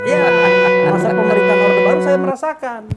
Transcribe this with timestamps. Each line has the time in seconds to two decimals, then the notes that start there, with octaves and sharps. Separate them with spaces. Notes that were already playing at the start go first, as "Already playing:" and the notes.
Already playing: B4
0.09 F#3
0.17 F3
0.45 F#3
0.83 D#3
0.92 F3
1.01 F#3 B4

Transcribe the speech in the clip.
Iya, masa pemerintahan Orde Baru saya merasakan.